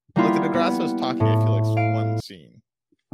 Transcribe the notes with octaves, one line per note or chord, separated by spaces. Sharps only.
G3 A#3 B3 E4 F4
B3
A2
F5 D7